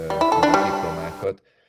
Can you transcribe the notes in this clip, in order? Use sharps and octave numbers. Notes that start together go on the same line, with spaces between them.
G3
E4
A4
D4
G3